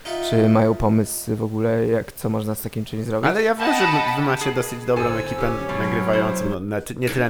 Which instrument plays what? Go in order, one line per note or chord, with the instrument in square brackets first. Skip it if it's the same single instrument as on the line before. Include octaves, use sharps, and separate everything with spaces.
[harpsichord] D#4 F4 E5 F#5
[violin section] D#5 F#5 G5 A5 B5
[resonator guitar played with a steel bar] G#4
[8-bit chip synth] G1 G#2 E6 [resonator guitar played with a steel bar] A4 C5 G#5
[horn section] C#4 [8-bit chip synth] G4
[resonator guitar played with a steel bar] B2 [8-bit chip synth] F#3
[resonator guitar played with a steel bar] E4 C5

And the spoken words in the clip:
czy mają pomysł w ogóle, jak co można z takim czymś zrobić. Ale ja wiem, że wy macie dosyć dobrą ekipę nagrywającą, no, na, ty- nie tyle